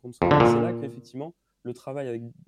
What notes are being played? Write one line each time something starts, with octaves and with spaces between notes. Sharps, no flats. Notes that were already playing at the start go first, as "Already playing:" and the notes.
F2
D3
A#2